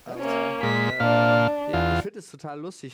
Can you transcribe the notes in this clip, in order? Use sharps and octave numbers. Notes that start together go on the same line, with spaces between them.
A#3 C#4
A#2 G#3 B6
A#2 D4 F5
E2 F4